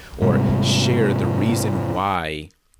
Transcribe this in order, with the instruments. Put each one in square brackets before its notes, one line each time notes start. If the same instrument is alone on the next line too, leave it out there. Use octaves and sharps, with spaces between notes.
[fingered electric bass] G#2 C3 G3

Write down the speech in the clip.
or share the reason why